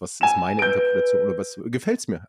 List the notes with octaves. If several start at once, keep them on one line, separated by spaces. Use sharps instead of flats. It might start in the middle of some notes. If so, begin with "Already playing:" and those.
G#5 E7
B4 G6 D7